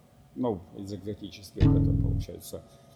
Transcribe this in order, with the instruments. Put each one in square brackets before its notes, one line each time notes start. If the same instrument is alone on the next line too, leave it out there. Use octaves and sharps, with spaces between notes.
[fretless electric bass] E1 G#2 D3 C#4